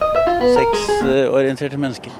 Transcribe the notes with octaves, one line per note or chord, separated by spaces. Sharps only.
D#5
E5
F4
B3
A#4
G#3
G#4
A#2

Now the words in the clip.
sexorienterte mennesker.